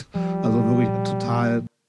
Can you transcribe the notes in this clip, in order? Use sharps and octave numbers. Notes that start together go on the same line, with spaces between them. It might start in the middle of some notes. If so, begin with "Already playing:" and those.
F3 G3
A#2
A#2
A#3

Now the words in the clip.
also wirklich total,